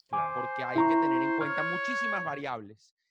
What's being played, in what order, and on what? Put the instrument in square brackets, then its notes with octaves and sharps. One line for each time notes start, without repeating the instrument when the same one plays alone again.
[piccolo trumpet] C5 [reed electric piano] G#5 D6
[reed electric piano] E4 A#5 C#6
[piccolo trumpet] C#5 [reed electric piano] F6